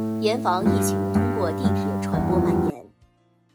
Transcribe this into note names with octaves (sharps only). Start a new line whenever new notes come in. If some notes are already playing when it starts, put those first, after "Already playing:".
Already playing: A2 A3
F3
G2 G3
G2 G3
G2 G3
E2 E3
F2 F3
G3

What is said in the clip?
严防疫情通过地铁传播蔓延。